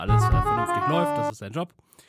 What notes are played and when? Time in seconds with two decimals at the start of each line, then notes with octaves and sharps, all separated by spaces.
0.08 A2 G#4
0.21 F#4
0.32 D3 F#4
0.45 G#4
0.57 F4
0.68 F4
0.80 F#4
0.92 D4